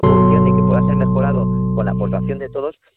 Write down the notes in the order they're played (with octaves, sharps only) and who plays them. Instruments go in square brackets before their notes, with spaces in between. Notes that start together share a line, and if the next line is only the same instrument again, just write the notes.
[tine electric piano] G1 B2 F#3 A4 C6